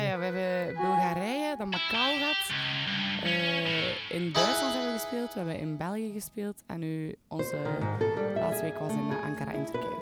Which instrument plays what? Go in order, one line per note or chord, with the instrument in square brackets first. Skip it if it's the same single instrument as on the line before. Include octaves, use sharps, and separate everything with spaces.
[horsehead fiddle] B4
F#4 G#5
[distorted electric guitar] E4
G4
C#2
G2
C#4
A2
[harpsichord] D#4 E4 G#4 B4 F#5 B5
[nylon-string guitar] C5
D#3
G#2
A4
G3
E5
G#4
A3
G#4
E4
B4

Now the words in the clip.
Ja, ja we hebben Bulgarije, dan Macau gehad. Uh, in Duitsland hebben we gespeeld, we hebben in België gespeeld en nu onze laatste week was in uh, Ankara in Turkije.